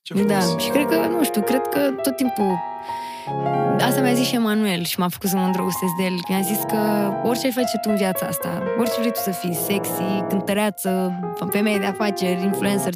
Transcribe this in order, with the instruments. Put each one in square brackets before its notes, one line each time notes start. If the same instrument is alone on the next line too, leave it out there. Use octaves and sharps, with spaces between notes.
[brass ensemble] G2 E3 A#3 [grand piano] A#4
[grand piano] C#5
C#5
C5
A#4
A#4
G#4
F4
A#4
G#4
G4
E5
G5
G#5
A#5
A#5
[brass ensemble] C#3 F3 G#3 C#4 [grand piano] G#5
[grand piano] F5
G5
G5
G5
G#5
A#5
C6
C6
A#5
G#5
[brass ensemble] C#2 C#3 E3 A#3 E4 [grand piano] G5
[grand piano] A#5
G#5
A#5
G#5
G5
E5
F5
E5
C#5
C5
C5
A#4
E5
C#5
F5
[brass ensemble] A#1 G#2 E3
[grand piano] F5
G5
G#4
G4
G4
G4
F4
F4
G4
G4
[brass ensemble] C2 C3 E3 A#3 [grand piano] G#4